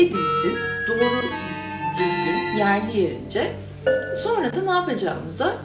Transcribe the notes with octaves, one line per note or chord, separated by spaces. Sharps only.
A#4 E6
G#6
B5 C#6
D#4 A5
F4 B6
C5 D#5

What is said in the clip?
edilsin doğru düzgün yerli yerince sonra da ne yapacağımıza